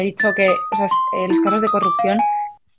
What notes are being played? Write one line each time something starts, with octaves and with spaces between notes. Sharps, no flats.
A6
D#6
A5
C6
E4
E6
D#6
D6
F5
G#5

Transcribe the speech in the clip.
dicho que eh, los casos de corrupción